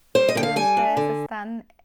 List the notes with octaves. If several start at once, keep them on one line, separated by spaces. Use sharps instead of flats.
G3 C5
D#5
D3 G5
F5
G3 G#5
D4
D3